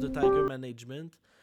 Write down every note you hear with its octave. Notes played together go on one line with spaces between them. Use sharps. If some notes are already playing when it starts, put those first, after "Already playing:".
Already playing: C4
G4